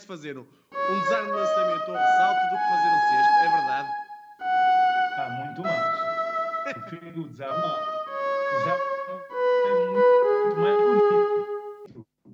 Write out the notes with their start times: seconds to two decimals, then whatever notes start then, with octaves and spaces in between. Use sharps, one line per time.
0.75 C#5
1.36 D#5
1.98 F#5
2.58 G#5
4.43 F#5
5.65 E5
5.96 E5
7.50 D#5
8.10 C#5
9.33 B4
9.95 B4
10.25 G#4
10.56 G#4